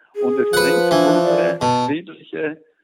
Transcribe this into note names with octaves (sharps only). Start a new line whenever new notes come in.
G#4
F3 B4 F#5
E3 D4
D5
B2 A5